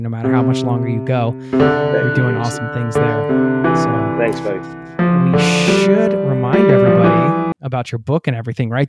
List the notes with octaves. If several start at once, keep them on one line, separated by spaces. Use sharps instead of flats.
C3
C3
D3
D3
C3
E3
F3
D3
G3
G3
G3
F3
E3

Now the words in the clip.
No matter how much longer you go, Thank you're doing Jason. awesome things there. So, Thanks, buddy. we should remind everybody about your book and everything, right?